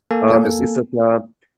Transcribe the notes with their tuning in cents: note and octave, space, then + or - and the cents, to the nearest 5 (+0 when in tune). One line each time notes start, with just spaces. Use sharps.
A#3 +0 A4 +0 G#5 +0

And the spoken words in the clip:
Ähm, ist ist das ja